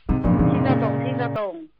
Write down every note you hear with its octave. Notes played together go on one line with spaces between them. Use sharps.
G#2 C3 G3
G2 A#2 F3
C#3
G#2 C3 E3
G#2 C3
A#2 C#3